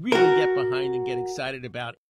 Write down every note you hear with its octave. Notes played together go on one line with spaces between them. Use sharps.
F#4 A#4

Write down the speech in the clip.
really get behind and get excited about.